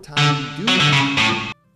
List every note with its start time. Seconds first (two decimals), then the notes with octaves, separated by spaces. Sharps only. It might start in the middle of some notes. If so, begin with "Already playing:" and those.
0.18 D3
0.68 F#3
0.80 D3
0.93 C#3
1.18 A2